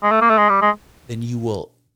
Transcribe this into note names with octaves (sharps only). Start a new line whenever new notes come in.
G#3
A3
A#3
A3
G#3
G3
G#3